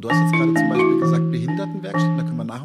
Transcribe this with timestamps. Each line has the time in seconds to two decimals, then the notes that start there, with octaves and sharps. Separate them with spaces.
0.10 E3 D4
0.33 E4
0.56 A3 D4
0.75 F#4
0.79 E4
1.02 E3
1.48 D4
1.94 E3 D4